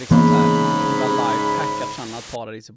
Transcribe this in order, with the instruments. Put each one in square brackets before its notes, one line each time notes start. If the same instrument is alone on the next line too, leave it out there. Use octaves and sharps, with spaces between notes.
[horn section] G#2 C#3 B5 [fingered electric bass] E3 A#3 B3